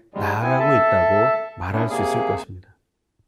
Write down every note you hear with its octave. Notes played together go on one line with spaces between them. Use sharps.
G#2 G3 G#3
B3 C4 E4 G#5
A4 E5 A5
B3 C#4 D4 E4
C3 A#3 G#4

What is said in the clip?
나아가고 있다고 말할 수 있을 것입니다.